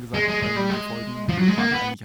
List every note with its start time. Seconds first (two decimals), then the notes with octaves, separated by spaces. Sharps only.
0.14 G#3
0.28 G#3
0.42 G#3
0.56 G3
0.70 G#3
1.29 F3
1.38 F#3
1.48 G#3
1.58 A#3
1.72 B3